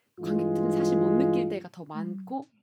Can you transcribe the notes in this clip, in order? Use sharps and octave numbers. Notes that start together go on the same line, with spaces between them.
G2 E3 G#3 F4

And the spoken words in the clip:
관객들은 사실 못 느낄 때가 더 많고 음.